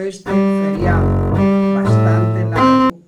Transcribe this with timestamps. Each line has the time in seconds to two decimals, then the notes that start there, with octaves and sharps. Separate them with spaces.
0.27 G3
0.81 F#1
1.35 G3
1.83 A2
2.55 C4